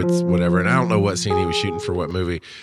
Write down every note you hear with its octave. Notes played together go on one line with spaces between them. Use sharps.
F3
G#4